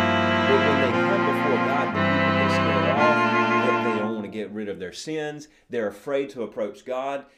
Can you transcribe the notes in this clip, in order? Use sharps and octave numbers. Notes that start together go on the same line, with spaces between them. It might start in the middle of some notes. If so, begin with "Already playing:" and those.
Already playing: G2 F3 A#3 E4
A#2 F3 C4 F4
G2 E3 G3 C4
A#2 A3 D4 F4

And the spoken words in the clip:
But when they come before God, the people get scared off. They don't want to get rid of their sins. They're afraid to approach God.